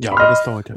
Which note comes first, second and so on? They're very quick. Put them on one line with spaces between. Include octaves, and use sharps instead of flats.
B5 C6 F6 D#5